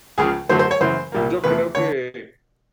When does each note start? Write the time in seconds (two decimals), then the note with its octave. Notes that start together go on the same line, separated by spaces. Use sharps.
0.18 C#2 C#3 F3 G#4
0.49 F#2 D3 F#3 A3 C5
0.59 C5
0.71 C#5
0.80 F#2 C#3 E3 C5
1.12 C2 A#2 G3 A#3
1.44 E2 C3 F3 A3 B4
1.75 D3 C#5